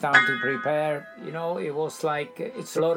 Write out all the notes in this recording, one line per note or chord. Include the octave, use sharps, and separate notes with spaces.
D#6 F#6 G#6 A#6 C7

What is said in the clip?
time to prepare. You know, it was like it's a lot